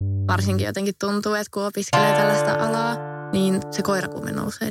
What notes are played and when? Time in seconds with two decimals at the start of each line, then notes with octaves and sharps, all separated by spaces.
0.01 G2
1.93 D3 F4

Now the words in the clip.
varsinkin jotenkin tuntuu, että kun opiskelee tällaista alaa, niin se koirakuume nousee